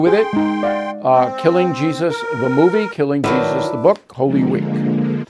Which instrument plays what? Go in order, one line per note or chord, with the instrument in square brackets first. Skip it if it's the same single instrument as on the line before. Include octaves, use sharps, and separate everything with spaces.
[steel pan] G#4 [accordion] G5 C6
[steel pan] G#3 D#4
D5 F5 F#5
[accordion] C4
A#4
[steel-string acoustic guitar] D#3 F3 F#3 [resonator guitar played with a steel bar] D4 E4 B4
[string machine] D3 F3 G#3 A#3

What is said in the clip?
with it. Uh, Killing Jesus, the movie, Killing Jesus, the book, Holy Week.